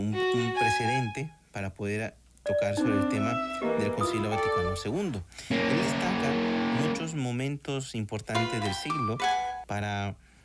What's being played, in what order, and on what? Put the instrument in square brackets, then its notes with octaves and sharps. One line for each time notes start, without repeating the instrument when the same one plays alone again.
[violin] F#4
G#5
[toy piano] D5
[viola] C4 D4 [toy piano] D#4
[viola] E5
[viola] E3 A#3 [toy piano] G4 D#5
[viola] E4 F4 [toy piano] D#6
[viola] A4 D5 [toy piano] G5
[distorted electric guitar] A#3 C#4
[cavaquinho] F4 B4
G5 B5
D6
B4 F#5 G#5